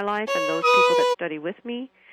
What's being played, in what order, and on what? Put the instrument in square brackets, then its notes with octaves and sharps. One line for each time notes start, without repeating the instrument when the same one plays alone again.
[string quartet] C#5
[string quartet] B4 [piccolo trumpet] D#6